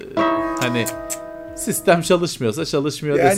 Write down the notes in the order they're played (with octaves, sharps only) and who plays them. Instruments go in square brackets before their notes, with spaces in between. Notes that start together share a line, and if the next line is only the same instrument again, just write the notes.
[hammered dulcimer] E3 D#4 [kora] E4 C#5 E5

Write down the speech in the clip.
hani sistem çalışmıyorsa çalışmıyor yani...